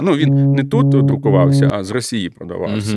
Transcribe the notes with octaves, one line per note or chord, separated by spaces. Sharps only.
C#3
C#3
C#3